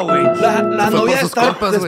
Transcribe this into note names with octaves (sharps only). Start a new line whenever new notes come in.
F3 E5 E6
A#2 E5 E6
G#3
A#2
G#3
A#2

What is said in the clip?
güey! La, novia de, Star- de.